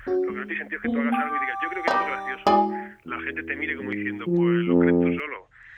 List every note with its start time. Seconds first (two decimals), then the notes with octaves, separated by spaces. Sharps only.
0.07 C#4 F#4
0.30 G#3
0.84 A#3 B3
1.12 G5 D6
1.88 G3 D#4
2.47 G#3 E4 F#4 G#4 D5 G#5
3.05 E2
3.80 G#2
4.27 F3
4.67 F2